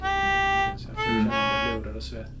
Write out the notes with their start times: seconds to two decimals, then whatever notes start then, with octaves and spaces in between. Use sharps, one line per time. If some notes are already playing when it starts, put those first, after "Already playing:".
0.03 G4
0.97 A4
1.29 C#4